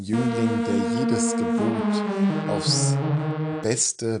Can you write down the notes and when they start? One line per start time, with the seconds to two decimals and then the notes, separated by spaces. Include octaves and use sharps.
0.13 A#3
1.58 G#3
1.68 A#3
1.74 A3
1.81 G#3
2.06 G3
2.30 D#3
2.66 C#3
3.02 D#3
3.10 D3
3.17 D#3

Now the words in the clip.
Jüngling, der jedes Gebot aufs Beste